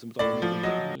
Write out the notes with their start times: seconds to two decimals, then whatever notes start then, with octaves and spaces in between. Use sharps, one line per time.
0.19 A2 D5
0.42 F3
0.63 F#3 D#5